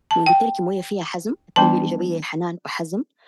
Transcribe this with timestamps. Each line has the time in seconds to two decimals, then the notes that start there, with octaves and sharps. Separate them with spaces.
0.11 A5
0.26 G5
1.56 E3 G3 B3 D4 A5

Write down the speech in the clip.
لما قلت لك مويه فيها حزم التربية الإيجابية حنان وحزم